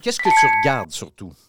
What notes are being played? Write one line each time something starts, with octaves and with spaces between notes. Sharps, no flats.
B6
A5
C#7
G#6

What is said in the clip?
Qu'est-ce que tu regardes surtout?